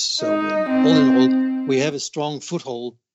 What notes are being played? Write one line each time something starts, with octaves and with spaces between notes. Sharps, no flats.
D#4
C4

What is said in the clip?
So, um, all in all, we have a strong foothold